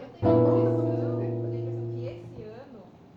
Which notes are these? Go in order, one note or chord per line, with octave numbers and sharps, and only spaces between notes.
A#2 B3 D4 E4